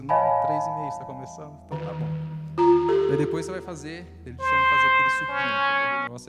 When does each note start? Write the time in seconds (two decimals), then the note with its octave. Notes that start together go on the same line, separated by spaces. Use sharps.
0.09 C#5 D#5 F5 G#5 A5 B5
1.72 D#3
2.58 F4 A#5
2.89 G4 A4
4.40 C5
5.29 C#4